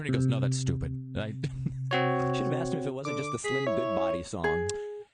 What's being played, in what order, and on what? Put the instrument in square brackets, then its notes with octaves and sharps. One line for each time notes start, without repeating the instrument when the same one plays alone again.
[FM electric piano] C3
[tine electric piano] C4 F#4 C#5
[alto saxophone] D3 [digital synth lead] D6
[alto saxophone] G#4 [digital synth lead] B6
[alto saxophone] E4 [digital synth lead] C#5
[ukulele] G#4